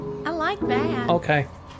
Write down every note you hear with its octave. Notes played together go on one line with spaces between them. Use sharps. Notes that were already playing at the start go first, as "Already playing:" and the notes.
Already playing: C#3 E3 G#3 C4
A#2 G3 B3 E4 G#4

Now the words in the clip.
I like that. Okay.